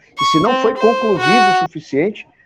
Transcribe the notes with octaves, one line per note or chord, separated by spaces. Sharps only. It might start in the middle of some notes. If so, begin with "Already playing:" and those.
C#6
C4
C5
F#4 F#5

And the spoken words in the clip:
E se não foi conclusivo o suficiente,